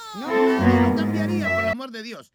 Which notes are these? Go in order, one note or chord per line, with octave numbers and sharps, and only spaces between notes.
C4 A4
F#2 F#3 A#3 B3
G#2
F#2 E5